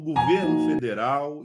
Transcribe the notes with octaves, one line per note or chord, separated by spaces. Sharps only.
F3 G#5 A#5
A#3 D#4 F#4